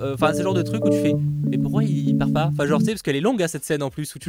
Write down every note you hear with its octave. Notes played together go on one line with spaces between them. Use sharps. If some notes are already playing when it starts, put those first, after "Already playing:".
Already playing: A#2
G3 D4 A4 D5
A#2
G3 D4 A4 D5
D3
A3 C#4
D3
A3 C#4
D3
F3 A3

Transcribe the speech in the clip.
euh, Enfin, c'est le genre de truc où tu fais. Mais pourquoi il part pas? Enfin, genre, tu sais, parce qu'elle est longue à cette scène en plus où tu